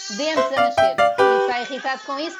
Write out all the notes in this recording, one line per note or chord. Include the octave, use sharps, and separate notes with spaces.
C5 E5
D5 F5
E5 G5
D5 F5
G4 B4